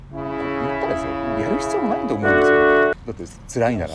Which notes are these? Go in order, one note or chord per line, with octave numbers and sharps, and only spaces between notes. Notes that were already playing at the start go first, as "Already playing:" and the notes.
C#3 E4
D3 A3 F#4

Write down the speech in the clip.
こ言ったらですよ、うん。やる必要もないと思うんですよ僕。だって辛いなら。